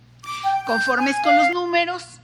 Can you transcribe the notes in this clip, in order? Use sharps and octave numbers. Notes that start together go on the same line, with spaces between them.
D6
G5
G6
G#5
F5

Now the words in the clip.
conformes con los números,